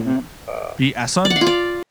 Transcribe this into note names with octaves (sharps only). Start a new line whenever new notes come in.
D5
F#5
F5
F4
D5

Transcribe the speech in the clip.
mhm. Puis elle sonne